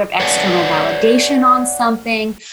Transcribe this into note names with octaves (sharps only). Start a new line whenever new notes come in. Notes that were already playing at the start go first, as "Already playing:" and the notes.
B4 C#5 D5 F#5 G#5 A5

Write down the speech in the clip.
of external validation on something.